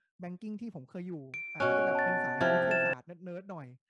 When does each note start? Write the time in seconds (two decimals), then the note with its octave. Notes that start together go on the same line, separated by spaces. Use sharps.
1.34 D7
1.60 B2 C#4 F#6
1.95 A5 A6
2.41 C3 F3 E4 F6 G#6
2.71 A6 E7